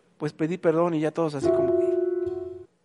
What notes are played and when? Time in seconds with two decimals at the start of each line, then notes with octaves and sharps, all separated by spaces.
1.42 F4 F#4 E5